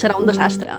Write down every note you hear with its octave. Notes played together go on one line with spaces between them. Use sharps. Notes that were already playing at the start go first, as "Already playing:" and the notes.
G3